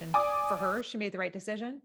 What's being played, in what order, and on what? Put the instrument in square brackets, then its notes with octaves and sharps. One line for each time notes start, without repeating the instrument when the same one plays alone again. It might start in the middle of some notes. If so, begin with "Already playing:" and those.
[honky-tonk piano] D5 G#5 D6 D#6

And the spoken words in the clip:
And for her, she made the right decision.